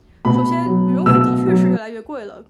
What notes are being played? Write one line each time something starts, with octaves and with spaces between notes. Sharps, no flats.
B2 B5
F#3
B2 E6
F#3